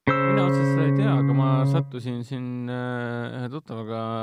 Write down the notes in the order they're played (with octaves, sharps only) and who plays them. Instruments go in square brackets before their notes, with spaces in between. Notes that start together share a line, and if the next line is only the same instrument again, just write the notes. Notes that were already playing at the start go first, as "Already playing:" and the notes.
[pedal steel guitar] C#3 C5 E6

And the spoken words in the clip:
mina otseselt seda ei tea, aga ma sattusin siin äh, ühe tuttavaga